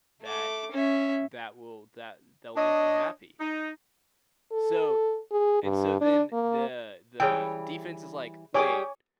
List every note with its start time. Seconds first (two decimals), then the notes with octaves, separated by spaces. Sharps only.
0.23 A3 D6
0.72 C#4 E5
2.56 D4 C#5 D#5
3.39 D#4
4.52 A4
5.32 G#4
5.64 G2
6.01 D4
6.32 A#3
7.20 E3 G3 G#4 C#5 G5
8.54 G3 G4 G#4 C#5 G#5 D6